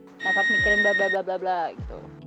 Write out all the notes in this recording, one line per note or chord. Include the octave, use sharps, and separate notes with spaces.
A#6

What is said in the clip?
Dan harus mikirin bla bla bla bla bla gitu.